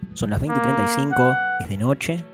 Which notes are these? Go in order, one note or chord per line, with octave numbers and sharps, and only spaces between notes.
A#3
F#5